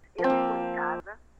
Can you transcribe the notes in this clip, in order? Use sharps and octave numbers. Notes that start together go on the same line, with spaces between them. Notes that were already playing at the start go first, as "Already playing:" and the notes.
F3
C4
A#3